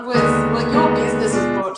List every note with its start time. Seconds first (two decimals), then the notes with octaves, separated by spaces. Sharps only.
0.14 D#2 D3 G#3 B3 D#4 D#6
0.72 D#2 D3 G#3 B3 D#4
1.30 B2 G#3 D4 F4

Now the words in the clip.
uh, was, well, your business was brought